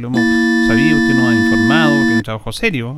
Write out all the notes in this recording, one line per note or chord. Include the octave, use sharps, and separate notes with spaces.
A#3 E4 A6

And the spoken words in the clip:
lo hemos sabido, usted nos ha informado, que es un trabajo serio,